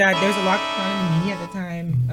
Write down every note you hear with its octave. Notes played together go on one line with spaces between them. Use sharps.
C#4 D#4 A4 D5 E5 B5 D#7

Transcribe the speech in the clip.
Uh, there was a lot going on in the media at the time Mhm.